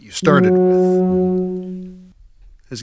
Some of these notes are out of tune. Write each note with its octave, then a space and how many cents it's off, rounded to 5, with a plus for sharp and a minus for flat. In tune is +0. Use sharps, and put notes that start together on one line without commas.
F#3 -15